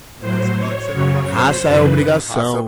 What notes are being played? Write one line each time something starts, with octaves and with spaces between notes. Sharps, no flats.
A2 F#3 C5
C#5
F#2 C#3 F#3
C5
F#2 C#3 E3 B4